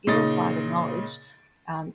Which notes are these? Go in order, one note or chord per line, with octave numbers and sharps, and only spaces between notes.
A#2 C#3 D#4 D#5 A6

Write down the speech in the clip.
insider knowledge um,